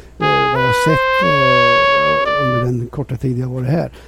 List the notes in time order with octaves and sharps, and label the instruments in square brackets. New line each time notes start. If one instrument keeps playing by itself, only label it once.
[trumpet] G#4
B4
C5
C#5
D5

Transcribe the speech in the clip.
eh, vad jag har sett eh, under den korta tid jag varit här,